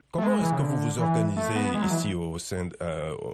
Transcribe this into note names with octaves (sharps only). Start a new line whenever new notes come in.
A3
G#3
E3
C#3
D3
E3
A3
B3
G#3
F#3
E3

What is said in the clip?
Comment est-ce que vous vous organisez ici au sein euh,